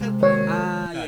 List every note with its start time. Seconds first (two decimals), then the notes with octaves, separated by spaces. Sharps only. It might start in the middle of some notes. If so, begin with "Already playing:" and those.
Already playing: C3 G#3
0.20 D#3 C#5